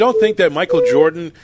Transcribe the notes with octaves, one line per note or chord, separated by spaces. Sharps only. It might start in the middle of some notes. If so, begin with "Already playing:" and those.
A4
B4